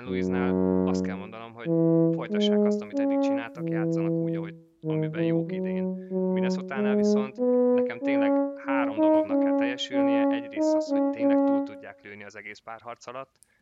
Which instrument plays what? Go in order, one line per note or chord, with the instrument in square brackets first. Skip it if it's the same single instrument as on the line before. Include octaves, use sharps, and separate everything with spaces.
[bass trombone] F#2
E3
G#3
C#4
E3
D#3
E3
F#3
F#3
G#3
B3
C#4
C#4
D#4
C#4
C#4
D#4
C#4
C#4